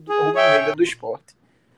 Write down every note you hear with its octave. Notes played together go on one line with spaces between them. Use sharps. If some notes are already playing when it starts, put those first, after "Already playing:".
G#4
C#5 E5 G5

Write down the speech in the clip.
do rubro-negra do esporte.